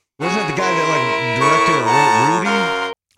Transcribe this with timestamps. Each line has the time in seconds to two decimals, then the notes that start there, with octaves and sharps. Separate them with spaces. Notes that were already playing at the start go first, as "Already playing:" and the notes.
0.21 C#3 F#4 G#4
0.59 E4 A#4 C6
1.41 A2 C#6
1.86 F#5 A5 A#5
2.45 F#2 A#4 F5 C6